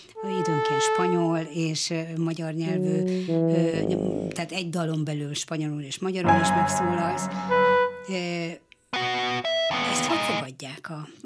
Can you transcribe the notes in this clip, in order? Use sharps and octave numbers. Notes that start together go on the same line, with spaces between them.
A4
F#3
E3
G#1
G1 F#2 G#5
B4
B3 F#4
E5
D#2 B3
A#2 D#5